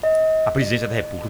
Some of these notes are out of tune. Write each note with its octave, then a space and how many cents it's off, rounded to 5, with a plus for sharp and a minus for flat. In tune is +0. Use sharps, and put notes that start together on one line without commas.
D#5 +30
D#5 -40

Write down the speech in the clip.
à presidência da República?